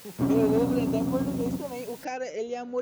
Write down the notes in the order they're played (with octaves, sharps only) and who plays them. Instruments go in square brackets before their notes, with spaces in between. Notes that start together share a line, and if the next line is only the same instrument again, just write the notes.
[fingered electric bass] E1 B1 C3 C#4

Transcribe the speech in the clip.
eu vou apresentar em português também. O cara, ele é,